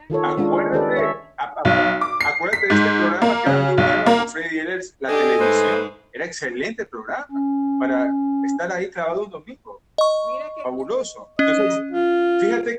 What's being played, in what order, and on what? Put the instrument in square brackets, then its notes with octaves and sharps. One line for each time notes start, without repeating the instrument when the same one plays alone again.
[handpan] D#3 F4 A4 C#5
G#3 C#4 D4 F4
D#3 C#4 G4 A4 B4 D5
C#5 E5
[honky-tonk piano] B1
D6
C7
B6
G#2
A#3
C#3
B1
A#3
[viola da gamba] D4 G4 [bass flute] A4 [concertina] D#5 G#5
[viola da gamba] G#2 G#3 [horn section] A3 B4 C5
[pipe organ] C#4
[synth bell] D#5 C#6
[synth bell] C#4 [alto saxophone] D#5
[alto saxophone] F4